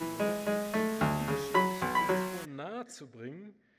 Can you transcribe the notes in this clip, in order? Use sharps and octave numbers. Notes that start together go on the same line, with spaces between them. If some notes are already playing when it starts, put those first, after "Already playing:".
Already playing: E3
G#3
G#3
A3
D2
C#3
F#3 B5
B1
B5
F#3